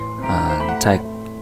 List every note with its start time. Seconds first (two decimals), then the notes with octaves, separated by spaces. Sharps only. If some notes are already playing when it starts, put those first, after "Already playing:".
0.22 A2 G4 A#5
0.50 C5
0.69 F#5